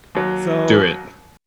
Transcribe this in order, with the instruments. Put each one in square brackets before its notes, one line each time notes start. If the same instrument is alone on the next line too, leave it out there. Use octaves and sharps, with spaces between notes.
[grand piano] D#2 F#3